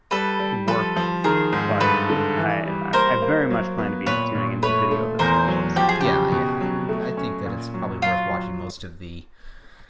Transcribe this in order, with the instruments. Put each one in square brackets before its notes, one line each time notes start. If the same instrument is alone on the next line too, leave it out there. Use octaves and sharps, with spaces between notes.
[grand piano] G3 [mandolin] A4 B4
[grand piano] G3
[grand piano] F3 [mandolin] A4 B4
[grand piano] F3
[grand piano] D#3 [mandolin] G#4 A#4
[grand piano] G#2
[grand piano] G2 [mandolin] A4 B4
[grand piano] D3
E3
G3
[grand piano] A#3 [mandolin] A#4 C5
[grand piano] A#3
F#3
B3
[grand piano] A#2 [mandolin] B4 C#5
[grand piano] A#2
[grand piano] A3 [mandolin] B4 C#5
[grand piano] A3
[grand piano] E2 [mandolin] A#4 C5
[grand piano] F#3
[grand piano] F3 [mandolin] G4
[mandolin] G#4
[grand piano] C#3 [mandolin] G4
[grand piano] B2
F#3
A3
C#4
A#2
F#3
[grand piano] F#3 [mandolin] F4
[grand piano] F#3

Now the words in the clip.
work, but I I very much plan to be tuning into the video of those finishes. Yeah, yeah, and I think that it's probably worth watching most of the